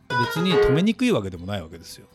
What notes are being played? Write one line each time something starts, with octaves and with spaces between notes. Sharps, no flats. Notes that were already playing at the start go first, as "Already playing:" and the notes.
B4
A#4
G#4
D3 F3 G#3 F#4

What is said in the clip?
で別に止めにくいわけでもないわけですよ。